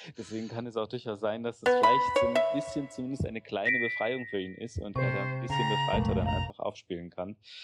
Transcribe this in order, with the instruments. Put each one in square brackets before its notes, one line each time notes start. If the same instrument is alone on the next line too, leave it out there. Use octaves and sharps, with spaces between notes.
[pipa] B3
B5
C#5
E5
[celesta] A#6 B6 D7
[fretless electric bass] C3 [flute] C5 [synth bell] C#6
[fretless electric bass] C#3 [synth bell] G5 [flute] A#5
[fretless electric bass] F1 A#1 [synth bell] G#3 A3 F5
[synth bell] F5 [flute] A#5